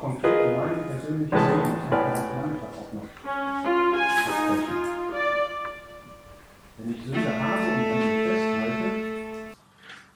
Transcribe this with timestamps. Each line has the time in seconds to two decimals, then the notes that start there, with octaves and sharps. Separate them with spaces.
0.24 F4 G#4 A#4 B4 D#5
1.32 A1 A2 G#3 B4 A5
1.92 A2 B3 D5 G#5 F6
3.25 C#4
3.64 F4
3.97 G#5
4.31 D#4
4.67 F4
5.14 D5
7.13 A3 A4